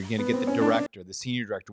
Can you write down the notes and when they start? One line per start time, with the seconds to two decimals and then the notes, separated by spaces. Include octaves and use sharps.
0.18 B3
0.34 C4
0.47 C#4
0.61 D4